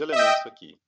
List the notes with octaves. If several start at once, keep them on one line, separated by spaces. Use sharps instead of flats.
D#5 E5 G5